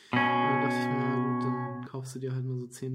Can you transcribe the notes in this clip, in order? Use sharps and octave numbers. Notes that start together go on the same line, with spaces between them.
B2 C#4